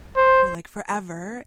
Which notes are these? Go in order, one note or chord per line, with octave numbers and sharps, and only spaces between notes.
C5